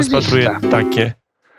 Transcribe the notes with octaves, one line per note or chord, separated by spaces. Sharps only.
G#2 E3
C4 E4 F#4 G4 B4